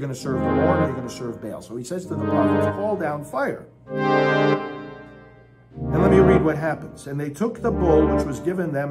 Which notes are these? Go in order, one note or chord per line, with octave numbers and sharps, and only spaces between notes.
F2 D#3 G#3 C4
G2 D3 G#3 D#4
D3 G#3 C4 G4 C5
D2 C3 D#3 A#3
D2 D3 G3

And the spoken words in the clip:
going to serve the Lord or you're going to serve Baal. So he says to the prophets, call down fire. And let me read what happens. And they took the bull which was given them,